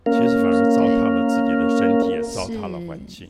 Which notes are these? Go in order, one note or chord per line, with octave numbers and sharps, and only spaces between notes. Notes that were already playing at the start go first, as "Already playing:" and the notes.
A#3 C#4 A#4 F5